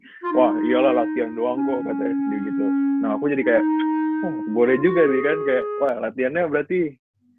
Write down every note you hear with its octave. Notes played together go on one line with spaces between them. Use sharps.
F4
D#4
C#4
D#4
F4
F#4
G#4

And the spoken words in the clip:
wah iyalah latihan doang kok katanya dia gitu nah aku jadi kayak oh boleh juga nih kan kayak wah latihannya berarti